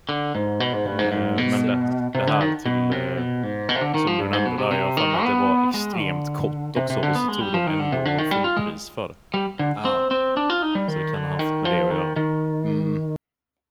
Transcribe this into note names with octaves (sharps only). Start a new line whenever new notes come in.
D3
G#2
B2
G#2
G2
G#2
G#2
B2
C3
D3
D#3
B2
C3
B2
G#2
B2
C3
D3
D#3
F3
G2
G#2
B2
C3
C3
D#3
B3
G#3
D3
C3
C3
D3
B3
G#3
G3
F3
D#3
D3
C3
D3
D#3
G3
F4
G#3
G3
D3
C4
C4
D4
F4
D#4
G3
D#3
D3
D#3
F3
D#3
D#3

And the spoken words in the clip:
Eh, men det, det här till, eh, som du nämnde där, jag har för mig att det var extremt kort också och så tog de ändå fullpris för det. Ja. Så det kan ha haft med det att göra. Mm.